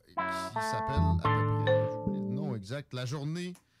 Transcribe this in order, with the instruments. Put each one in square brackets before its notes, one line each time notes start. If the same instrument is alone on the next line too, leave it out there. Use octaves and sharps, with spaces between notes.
[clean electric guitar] F#2 E4
A3
[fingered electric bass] F2 E3 G3
[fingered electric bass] A2 D#3 [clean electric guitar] D4 A4 C6
[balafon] C5
[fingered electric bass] G3